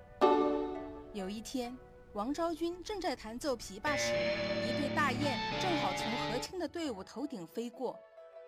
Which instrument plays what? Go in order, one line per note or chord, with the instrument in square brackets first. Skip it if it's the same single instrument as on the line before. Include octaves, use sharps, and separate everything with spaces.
[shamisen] D4 F#4 A4
[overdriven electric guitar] A#2 [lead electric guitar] D5
[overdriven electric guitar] A2 F#3
[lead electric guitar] B1 A5 [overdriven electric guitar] A4
[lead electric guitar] C2 D4 [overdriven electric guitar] G#4 F5
[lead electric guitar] D4 A4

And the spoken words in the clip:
有一天，王昭君正在弹奏琵琶时，一对大雁正好从和亲的队伍头顶飞过，